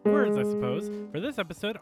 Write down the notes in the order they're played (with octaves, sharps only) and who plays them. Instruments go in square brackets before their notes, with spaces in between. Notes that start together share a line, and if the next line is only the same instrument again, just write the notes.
[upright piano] G#3